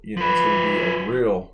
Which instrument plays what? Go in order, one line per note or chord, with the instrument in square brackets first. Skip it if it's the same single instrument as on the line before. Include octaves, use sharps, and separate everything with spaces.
[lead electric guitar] F3 B4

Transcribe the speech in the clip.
you know, it's going to be a real,